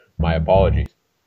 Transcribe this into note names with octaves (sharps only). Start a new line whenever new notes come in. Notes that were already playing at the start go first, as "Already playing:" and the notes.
D#2 E3 G3
C#2 G#2 E3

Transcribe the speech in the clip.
My apologies.